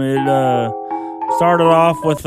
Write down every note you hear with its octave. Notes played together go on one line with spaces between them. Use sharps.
E4 G#5
G5
F#5
G5
G#4 C5
E4 G#5
A5
G#4 C5 A#5
D#4 B5
D5